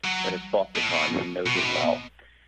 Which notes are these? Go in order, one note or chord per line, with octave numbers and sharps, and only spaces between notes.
F#3
B2
A2
B2
B2
C3
B2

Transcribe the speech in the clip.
that has fought this army and knows it well.